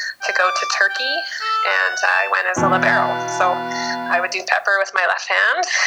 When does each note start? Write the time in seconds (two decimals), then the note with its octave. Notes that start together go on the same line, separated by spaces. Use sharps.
0.21 G5
0.44 D6
0.90 G5
1.41 A4
1.66 F#5
2.07 A5
2.56 B2 E3 B4 F5